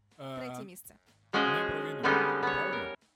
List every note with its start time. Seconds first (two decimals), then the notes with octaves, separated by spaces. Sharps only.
1.33 F3 G#3 C#4 F#4 G#4 D#5
2.03 D3 G3 G#3 B3 C#4 D#4
2.43 B3 C#5
2.73 A#4